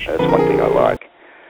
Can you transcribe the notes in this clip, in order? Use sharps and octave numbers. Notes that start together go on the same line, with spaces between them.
F2 D3 F3 B4
A#4
G#4
G4
B2